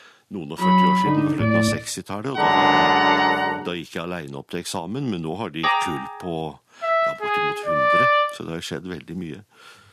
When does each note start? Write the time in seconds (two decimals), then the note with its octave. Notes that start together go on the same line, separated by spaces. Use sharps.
0.59 F#3 B5
1.06 D3 D#4
1.40 A2 D5
2.37 F#2 D3 G#3 D4 F#5 A#5
5.63 G#4 G5 A#5 D6
6.83 E5
7.22 G#4
7.65 D5